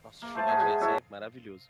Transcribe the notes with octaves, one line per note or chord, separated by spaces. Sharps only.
A#3
A3 C5 A5
G#2 G#4 D#5 F#5
G#4
E4 F#4 A4 C#5